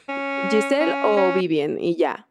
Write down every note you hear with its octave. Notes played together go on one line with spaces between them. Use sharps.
C#4
C#4
C#4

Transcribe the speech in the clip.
Giselle o Vivian y ya.